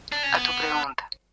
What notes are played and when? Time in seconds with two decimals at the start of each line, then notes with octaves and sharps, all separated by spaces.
0.12 D4
0.23 C#4
0.34 B3